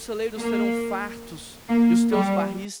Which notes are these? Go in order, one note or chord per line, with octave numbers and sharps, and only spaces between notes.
A#3
A#3
G3